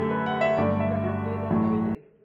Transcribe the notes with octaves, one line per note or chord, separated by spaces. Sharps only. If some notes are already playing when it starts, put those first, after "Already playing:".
Already playing: F#2 D3 A3 G4 A4
B4
F#5
E5
G1 G2 F#3 A3 D5
E5
F#4
A1 A2 F#3 A3